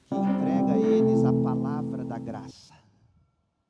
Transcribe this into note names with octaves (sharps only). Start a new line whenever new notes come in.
G3
C4
G3
G3
A3
A3
C3
E3